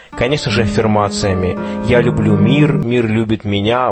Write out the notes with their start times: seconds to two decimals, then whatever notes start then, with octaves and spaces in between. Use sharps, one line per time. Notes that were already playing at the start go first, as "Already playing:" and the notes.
0.12 D4
0.49 G#3
0.85 G#3
1.21 D4
1.57 F2
1.94 D#3
2.29 G3